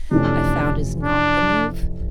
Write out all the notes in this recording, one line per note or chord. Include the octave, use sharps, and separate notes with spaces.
F2 C3 E3 A3 C#4 D4
D4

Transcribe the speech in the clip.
I found is not the move.